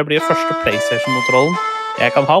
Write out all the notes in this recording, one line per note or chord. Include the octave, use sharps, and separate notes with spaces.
E4
D5
C6
A4
C#5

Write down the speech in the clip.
jeg blir første PlayStation-kontrollen jeg kan ha,